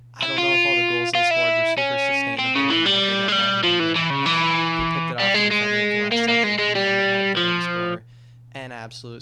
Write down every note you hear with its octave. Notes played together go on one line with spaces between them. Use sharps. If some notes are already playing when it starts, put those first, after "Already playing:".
E4
F4
F4
E4
C#4
C4
C#3
E3
G3
G#3
G3
F3
E3
E3
C#3
E3
G3
G#3
G#3
A#3
A#3
G#3
G#3
G3
F3